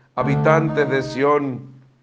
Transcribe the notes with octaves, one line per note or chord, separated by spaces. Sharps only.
D3 A3
D#4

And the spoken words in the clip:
habitantes de Sión,